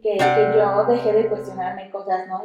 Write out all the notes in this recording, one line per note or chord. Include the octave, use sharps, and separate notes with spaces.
C3 C4 D5 F#5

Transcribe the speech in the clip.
que, que yo dejé de cuestionarme cosas, ¿no?